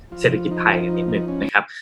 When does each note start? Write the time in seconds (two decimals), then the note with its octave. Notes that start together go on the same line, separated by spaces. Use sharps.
0.12 F3 F4
0.32 F4
0.51 D#4
0.66 F4
0.71 D#4
0.89 D#4
1.08 D#4
1.28 C#4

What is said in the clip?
เศรษฐกิจไทยกันนิดหนึ่งนะครับ